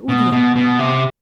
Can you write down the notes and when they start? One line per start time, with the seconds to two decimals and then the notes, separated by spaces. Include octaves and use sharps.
0.09 B2
0.32 B2
0.56 B2
0.79 C3